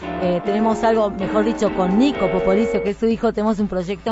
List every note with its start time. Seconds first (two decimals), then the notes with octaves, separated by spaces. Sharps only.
0.02 F3 F#3 D4 E4 F4
0.44 A3 F4 G#4
1.20 A3 B3 D#4 A4 C#5
1.66 D#3 A#3 C4 G4 A4
2.13 C4 A#4 C#5 E5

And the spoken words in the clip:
eh, tenemos algo, mejor dicho, con Nico Popolicio, que es su hijo, tenemos un proyecto